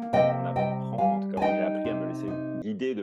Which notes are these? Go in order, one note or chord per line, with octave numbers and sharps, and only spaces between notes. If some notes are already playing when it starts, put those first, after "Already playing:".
Already playing: A#3
C3 D#5 G5
G3 D#5 G5
G3 F5 G#5
G#5
D#4 D#5 G5
C3
D#4